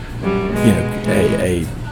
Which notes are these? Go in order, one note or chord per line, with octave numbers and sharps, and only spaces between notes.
F#2 G3
B2 G#3
E3 G#3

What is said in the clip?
you know, a, a